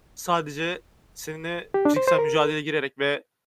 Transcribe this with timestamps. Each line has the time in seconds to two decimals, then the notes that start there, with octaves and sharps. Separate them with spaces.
1.74 G4
1.85 D4
1.96 C5
2.07 C5
2.19 A#4